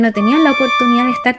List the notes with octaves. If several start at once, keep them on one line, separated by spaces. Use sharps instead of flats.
D5 C#6 D6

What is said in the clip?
no tenían la oportunidad de estar